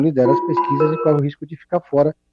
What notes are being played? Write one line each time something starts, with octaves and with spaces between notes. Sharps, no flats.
F4
B5
A#4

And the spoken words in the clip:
lidera as pesquisas e corre o risco de ficar fora